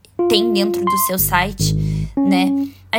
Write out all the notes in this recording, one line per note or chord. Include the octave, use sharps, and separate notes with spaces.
F4
C6
G1
G#1
C#4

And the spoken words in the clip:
tem dentro do seu site, né? A